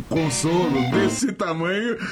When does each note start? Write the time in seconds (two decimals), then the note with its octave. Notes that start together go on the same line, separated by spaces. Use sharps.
0.17 F#3 D5
0.45 D#3
0.62 B3
0.76 F5 F#5
0.92 A2 A#3 C4 D#4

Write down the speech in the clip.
consolo desse tamanho.